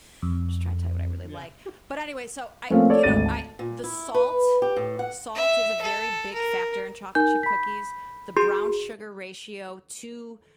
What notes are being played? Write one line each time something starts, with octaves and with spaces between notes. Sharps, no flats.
F2
F3 A3 A#3 C4 C#4 F5
A4 C#5 D5
G#1 D2 A4 A6 D#7
A5
A#2
E4
B4
G4
A2
F#5
E5
A4
A#4
D#4 A#4 G#5 G6
B5 B6
F#4 G#4 C6